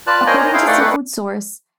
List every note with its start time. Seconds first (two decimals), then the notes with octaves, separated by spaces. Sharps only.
0.07 F4 B4 D5 A5 F#6
0.27 A#4 C5 C#5 D#5 G5 G#5
0.39 C#4 A#5
0.54 D#4 E4 G#4 F5 G5
0.67 A3 B4 D5 F#5 G5
0.80 A3 B4